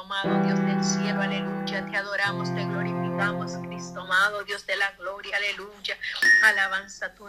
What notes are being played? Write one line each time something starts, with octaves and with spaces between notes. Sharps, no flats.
E3 G3 F#4 G5
C3 F3
A6 A#6